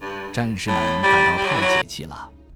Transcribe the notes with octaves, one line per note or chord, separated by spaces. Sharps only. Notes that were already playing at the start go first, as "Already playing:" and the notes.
Already playing: G2
A2
G3
G3
F#3
E3
F#3